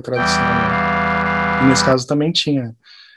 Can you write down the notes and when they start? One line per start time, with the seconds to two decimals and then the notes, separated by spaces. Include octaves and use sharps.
0.15 E2 E3 G3 G5
0.71 F5
1.26 F5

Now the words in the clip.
tradução, né? E nesse caso também tinha.